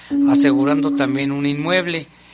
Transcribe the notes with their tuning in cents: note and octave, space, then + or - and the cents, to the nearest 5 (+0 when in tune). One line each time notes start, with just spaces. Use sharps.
C#4 +30